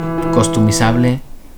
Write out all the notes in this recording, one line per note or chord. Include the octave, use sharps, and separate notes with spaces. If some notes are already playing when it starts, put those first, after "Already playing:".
Already playing: E3
E3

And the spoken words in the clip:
customizable,